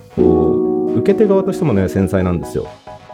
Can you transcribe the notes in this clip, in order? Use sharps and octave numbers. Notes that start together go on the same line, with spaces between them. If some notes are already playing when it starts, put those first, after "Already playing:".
F3 A#3 B3 D#4 F#4 G4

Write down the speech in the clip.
こう、受け手側としてもね、繊細なんですよ。